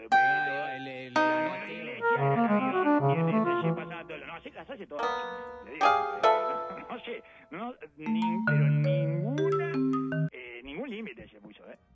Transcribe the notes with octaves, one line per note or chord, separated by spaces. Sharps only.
G5
D#4
A#4
C#3
A#3
G#3
C4
F#4
D4
C#3
E3
A3
F4
E3
A#3 B3
G4 G#4 F5
F4 A4 B4 E5
A3
A#5
D3
C#5
G4
E6
C4
D#6
D#3